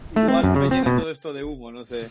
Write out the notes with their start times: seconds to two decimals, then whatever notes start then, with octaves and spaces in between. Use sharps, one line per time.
0.16 A3
0.28 C4
0.43 F#2
0.56 C#3
0.71 C4
0.86 B2